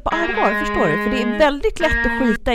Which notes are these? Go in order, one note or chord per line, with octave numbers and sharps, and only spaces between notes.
G#3
A#3
G#3
A#3